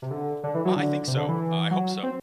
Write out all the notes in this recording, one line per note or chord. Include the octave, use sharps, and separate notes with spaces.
C3
D3
D3
E3
F#3
D3
C3
D3
E3
F#3
C4